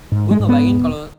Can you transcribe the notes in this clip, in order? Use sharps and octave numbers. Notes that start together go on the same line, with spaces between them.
G#2
G#3
G#2
B3
E1